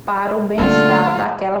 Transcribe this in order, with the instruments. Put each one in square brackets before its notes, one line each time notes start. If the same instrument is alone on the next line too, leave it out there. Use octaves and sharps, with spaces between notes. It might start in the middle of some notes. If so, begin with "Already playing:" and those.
[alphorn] D3 [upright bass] G3 C#4 [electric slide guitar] A3 A#3 A4 [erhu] F4